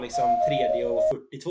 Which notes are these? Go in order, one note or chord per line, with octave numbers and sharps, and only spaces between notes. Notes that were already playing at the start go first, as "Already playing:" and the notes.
F5
D#5
C#5
D#5